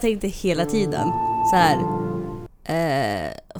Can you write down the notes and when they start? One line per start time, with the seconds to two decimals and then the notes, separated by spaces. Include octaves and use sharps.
0.56 D3
0.96 A1 A#2 A5
1.59 A#1 G2 D3 F4